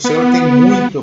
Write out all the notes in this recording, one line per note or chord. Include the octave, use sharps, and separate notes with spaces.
B3